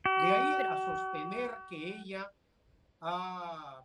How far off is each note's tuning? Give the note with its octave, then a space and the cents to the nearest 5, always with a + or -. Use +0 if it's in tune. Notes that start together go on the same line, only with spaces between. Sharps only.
F#4 +45